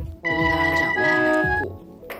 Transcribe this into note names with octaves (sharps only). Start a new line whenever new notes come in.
E3 B5
D#4 F#4 G#5